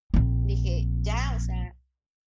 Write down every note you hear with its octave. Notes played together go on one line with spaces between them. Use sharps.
A#1 C4